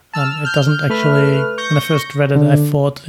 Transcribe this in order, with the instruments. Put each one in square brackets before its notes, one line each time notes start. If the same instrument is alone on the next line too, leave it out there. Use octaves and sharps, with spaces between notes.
[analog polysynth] A5 E6 F6
F6 G6
A3 B4 F6
C#6 G6 A#6
D3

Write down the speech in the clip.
Um, it doesn't actually. When I first read it, I thought